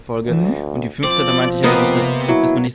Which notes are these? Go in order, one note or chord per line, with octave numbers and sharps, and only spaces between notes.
D2
F3 C4 D5
C3 A#3 B3 D#5
F#3 E4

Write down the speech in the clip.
Folge. Und die fünfte, da meinte ich ja, dass ich das erstmal nicht